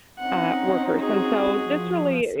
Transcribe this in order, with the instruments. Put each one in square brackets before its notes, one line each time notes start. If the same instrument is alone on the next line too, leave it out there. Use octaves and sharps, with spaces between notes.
[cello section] C4 C#4 D#4 [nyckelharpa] F#5
[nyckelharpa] F#4 G#4
[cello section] F3